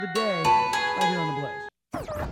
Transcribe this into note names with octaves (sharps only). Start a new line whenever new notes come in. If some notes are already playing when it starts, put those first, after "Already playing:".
Already playing: F#4 F5
C#5
B4 A5
G#4
G#4